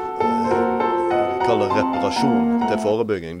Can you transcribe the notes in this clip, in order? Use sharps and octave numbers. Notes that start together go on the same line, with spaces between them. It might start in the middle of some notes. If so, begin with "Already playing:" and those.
Already playing: F#4 A4
A#3 A4
C5
A#3 F#4 A#4
F4 A4 C5
D#5 F#5
F#4
F#5 A#5
C4 A5 C6
F5 A5
A#3 F#5 A#5
A3 F#5 A#5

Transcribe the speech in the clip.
eh, kall det reparasjon til forebygging.